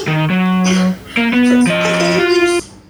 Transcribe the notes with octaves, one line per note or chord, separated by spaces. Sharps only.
D#3
F#3
A#3
B3
F3 D#5
F4